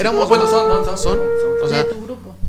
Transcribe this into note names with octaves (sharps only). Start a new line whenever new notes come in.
G#4
A4
A#4